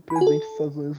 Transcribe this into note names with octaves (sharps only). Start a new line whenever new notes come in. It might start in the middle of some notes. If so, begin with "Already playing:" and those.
B5
G#5
F#4
A4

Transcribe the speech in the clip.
presidente dos Estados Unidos,